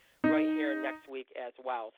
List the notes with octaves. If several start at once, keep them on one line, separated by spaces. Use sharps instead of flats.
D#4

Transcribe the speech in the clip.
right here next week as well.